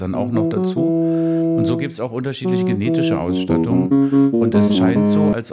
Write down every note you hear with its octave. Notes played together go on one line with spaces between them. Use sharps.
B2
E3
F#3
E3
F#3
E3
F#2
E2
F#2
C#3
C#3
A#2
G#2
G#2
F#2
G#2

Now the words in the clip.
dann auch noch dazu. Und so gibt es auch unterschiedliche genetische Ausstattungen. Und es scheint so, als